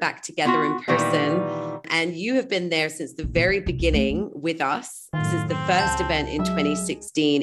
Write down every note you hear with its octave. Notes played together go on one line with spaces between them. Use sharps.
B3 F4 F#4
A#2 D#3 E3 G3 B3
A#1
A#2
D#3
C2
C2
A3
D2
F#2 A2 D#3 F4
C4
C#2 A5 G6
F#3 G#3 E5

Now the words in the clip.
back together in person, and you have been there since the very beginning with us, since the first event in 2016